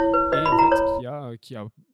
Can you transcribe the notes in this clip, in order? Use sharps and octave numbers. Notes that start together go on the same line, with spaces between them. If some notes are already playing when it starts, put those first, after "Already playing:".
Already playing: E4 C#5
B4
B4 D#5
B5
E4
A#5
C#5